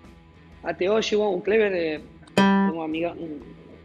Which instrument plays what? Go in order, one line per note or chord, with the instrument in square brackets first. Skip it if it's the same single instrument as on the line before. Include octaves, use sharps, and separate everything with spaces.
[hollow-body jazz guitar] G3